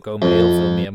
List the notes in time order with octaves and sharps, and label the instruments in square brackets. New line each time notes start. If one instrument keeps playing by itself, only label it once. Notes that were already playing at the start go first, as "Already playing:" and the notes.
[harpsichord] F2